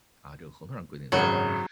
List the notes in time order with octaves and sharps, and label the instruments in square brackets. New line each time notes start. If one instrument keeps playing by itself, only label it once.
[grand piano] G#1 F#2 C#3 [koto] F#3